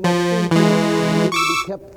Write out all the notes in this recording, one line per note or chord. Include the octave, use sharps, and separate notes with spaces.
F3
E3 G#3
C#6 D6 E6